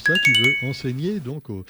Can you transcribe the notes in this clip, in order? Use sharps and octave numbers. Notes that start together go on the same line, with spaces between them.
G#6
F7
C#7
F#7
C#7